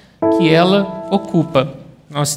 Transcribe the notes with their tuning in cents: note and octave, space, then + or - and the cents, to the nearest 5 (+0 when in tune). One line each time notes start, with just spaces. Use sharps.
E4 +0 A4 +0